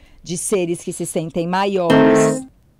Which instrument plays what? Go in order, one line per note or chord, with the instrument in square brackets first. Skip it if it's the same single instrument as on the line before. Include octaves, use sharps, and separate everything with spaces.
[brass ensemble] D#3 A3 [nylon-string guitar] C4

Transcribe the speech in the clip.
de seres que se sentem maiores,